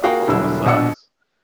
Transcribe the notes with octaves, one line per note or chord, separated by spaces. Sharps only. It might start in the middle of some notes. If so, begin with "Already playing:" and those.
A#3 F#4 G#4 A#4 F5 G5
E1 D3 F#3 G3 E4 E6
A#1 B2 D4 F#5 E6 C#7